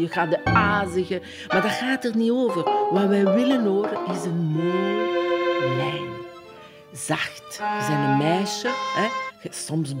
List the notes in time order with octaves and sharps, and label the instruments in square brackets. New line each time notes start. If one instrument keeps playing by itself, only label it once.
[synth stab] A5
F2 A2 G5 C#6 C#7
D#5 F#5 G5 A5 D6
[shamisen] C5
G#4
A3
D5
E3
D#3
F4
C#3
[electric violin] F4 C5
[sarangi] G#3
C5